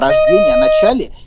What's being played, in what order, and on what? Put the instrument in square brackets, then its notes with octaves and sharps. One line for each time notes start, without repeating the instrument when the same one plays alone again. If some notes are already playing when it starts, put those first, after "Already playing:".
[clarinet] D#5
D#5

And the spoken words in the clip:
рождении, о начале,